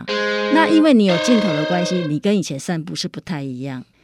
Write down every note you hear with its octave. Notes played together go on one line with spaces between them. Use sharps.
G#3 C5
D#4 C5 C#5